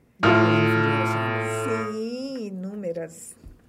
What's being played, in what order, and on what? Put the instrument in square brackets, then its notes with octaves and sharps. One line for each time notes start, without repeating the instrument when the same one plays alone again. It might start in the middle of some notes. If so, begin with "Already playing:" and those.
[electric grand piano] A2 F6 [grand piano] F4 A4